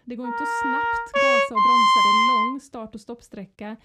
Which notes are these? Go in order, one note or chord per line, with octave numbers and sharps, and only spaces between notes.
A#4
C#5
C6